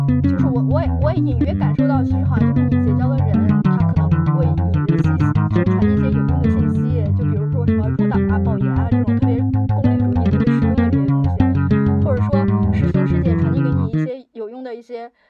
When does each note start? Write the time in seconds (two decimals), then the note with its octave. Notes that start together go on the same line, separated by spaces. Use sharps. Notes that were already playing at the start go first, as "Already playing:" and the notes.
Already playing: C#3
0.08 F2 B3
0.24 F#2 C#4
0.39 C#3 C4
0.55 C#3
0.71 F#2
0.86 E2
1.02 B2
1.16 B2 D4
1.32 E2
1.41 D4
1.48 G2
1.63 D3
1.78 D3 C4
1.95 G2
2.10 F#2
2.26 C#3
2.37 A3
2.40 C#3 A#3
2.56 F#2 B3
2.71 F#2 B3
2.87 C#3
3.02 C#3
3.18 F#2
3.34 G2 A3
3.49 D3 G#3
3.64 D3 F#3
3.80 G2 E3
3.96 F2 D#3
4.11 D3 E3
4.26 D3
4.43 F2
4.57 F2
4.74 D3
4.88 D3 E3
4.98 D3
5.04 F2 D#3
5.19 G#2 D3
5.35 G#2 D#3
5.50 G#2
5.56 F3
5.66 G#2 F#3
5.82 E2 G#3
5.97 C#3
6.12 C#3
6.28 E2
6.44 F#2 A3
6.59 D3
6.75 D3
6.90 F#2
7.06 G2
7.21 D3
7.36 D3
7.52 G2
7.67 F2 A3
7.83 C3
7.99 C3 G#3
8.14 F2 G3
8.29 F2
8.45 C3
8.61 C3
8.76 F2
8.91 G#2 B3
9.07 G#2 A#3
9.22 G#2 C4
9.38 G#2
9.53 G#2
9.69 G#2
9.84 G#2 B3
10.00 G#2
10.16 F2
10.26 G3
10.31 C#3 G#3
10.40 A3
10.47 C#3 A#3
10.62 F2 A3
10.78 F2 A#3
10.93 C#3 C#4
11.08 C#3
11.24 F2
11.40 F#2 C4
11.55 C#3
11.70 C#3 G#3
11.86 F#2
12.01 G#2
12.17 G#2
12.33 G#2 G3
12.48 G#2
12.63 E2
12.79 C#3 F3
12.94 C#3 F#3
13.10 E2 F3
13.25 F#2 E3
13.42 C#3
13.57 C#3
13.72 F#2
13.93 D#3